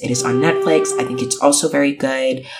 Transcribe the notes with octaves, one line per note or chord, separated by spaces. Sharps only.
G4